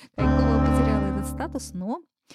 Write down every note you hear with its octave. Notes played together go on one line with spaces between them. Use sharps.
D2 C4